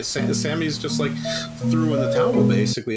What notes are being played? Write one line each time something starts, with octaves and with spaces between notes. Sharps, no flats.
A#2 G3 A#3 G4
D#3 A#3
E5
B2 A#3
C#5
D#5
C#5
B4
A#4
B2 G#3 B3 G#4